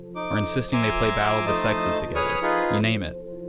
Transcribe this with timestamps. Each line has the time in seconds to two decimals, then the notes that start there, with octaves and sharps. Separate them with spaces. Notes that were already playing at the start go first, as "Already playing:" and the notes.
0.16 D#4 D6
0.73 E5 G#5 A#5 C6 D6
1.46 A3 D#4 C5 D#5 A5
2.15 G#4 B4 C#5 C#6 D#6 F6
2.42 D#4 F4 G#4 B4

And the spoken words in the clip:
or insisting they play Battle of the Sexes together, you name it.